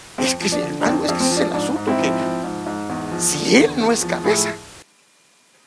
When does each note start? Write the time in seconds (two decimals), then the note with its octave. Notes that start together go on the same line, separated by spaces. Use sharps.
0.18 F2 C4
0.41 F3
0.52 D4
0.63 D3
0.81 D4
0.86 F2 C4
1.03 D4
1.08 F2
1.20 C4
1.31 F3
1.37 D4
1.54 G#2 D4
1.76 G#2
1.87 C4 E4
1.99 F3
2.21 F3
2.44 G#2
2.66 G#2
2.89 E2
3.12 F3
3.35 D3
3.58 E2
3.80 E2
4.02 F3
4.24 A2 E4 G#4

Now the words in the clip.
es que, hermano, es que ese es el asunto, que si Él no es cabeza,